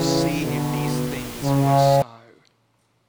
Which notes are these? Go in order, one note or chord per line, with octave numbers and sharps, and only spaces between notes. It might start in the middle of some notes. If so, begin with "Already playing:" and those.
Already playing: C#3 E3
B2 D3
C#3